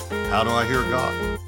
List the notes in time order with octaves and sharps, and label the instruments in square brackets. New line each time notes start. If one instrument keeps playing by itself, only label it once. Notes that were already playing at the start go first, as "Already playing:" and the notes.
[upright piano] G#3 [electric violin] A#4
[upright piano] F3
G#3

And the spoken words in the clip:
How do I hear God?